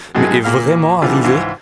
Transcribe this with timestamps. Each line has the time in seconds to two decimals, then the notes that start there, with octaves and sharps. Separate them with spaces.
0.15 F#2 A2 F#3 G#3
0.44 A#2 A#3 F5 F6
1.02 A#2 D3 E3 F3 G3
1.24 C#2 G#2 E3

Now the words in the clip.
mais est vraiment arrivé